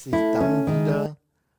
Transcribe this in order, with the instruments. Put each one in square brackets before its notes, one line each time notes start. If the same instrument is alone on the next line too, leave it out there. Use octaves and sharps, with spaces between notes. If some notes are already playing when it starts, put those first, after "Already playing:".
[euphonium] A3 [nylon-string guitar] E4
[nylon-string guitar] C#4
[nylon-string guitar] D#3 [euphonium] G#3